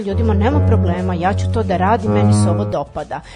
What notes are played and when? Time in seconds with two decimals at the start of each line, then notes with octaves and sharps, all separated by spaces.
0.10 F2
0.50 F#2
0.88 F#2
1.28 F#2
1.67 F#2
2.06 G#2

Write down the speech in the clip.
ljudima nema problema, ja ću to da radim, meni se ovo dopada.